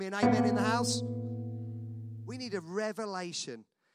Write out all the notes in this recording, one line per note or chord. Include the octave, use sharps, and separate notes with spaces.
A2 A#3 B3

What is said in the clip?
me an amen in the house. We need a revelation.